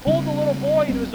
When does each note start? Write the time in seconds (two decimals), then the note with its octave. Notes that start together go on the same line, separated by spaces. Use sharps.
0.07 C#3 G3 C4 D4
0.88 F#1 G3 B3 C4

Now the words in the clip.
pulled the little boy into his